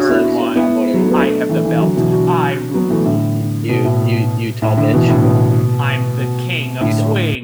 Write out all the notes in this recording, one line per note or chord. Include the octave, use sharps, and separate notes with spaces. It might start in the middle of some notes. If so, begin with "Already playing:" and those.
Already playing: D4 F#4
B3 E4
B3 E4
F#3
A3
B3
A3 D4
E3 A3
E3 A3
E3
D3 F#3
B2 E3
D4 F#4
F#3 B3
E3 A3
A2 D3
B2
A2
A2
A2 D3
B2 E3
A2 D3
B2
B2
A2 D3